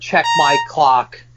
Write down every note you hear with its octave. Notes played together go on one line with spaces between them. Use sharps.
A#5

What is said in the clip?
checked my clock